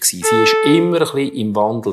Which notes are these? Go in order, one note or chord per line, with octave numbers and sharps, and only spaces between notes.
A4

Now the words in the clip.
gewesen. Sie ist immer ein bisschen im Wandel